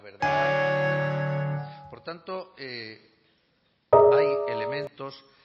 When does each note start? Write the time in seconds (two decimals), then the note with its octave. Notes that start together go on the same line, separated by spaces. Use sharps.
0.22 D3 F#3 C#5 D5 G#5
3.93 G#4 D5 E5 A#5 D#6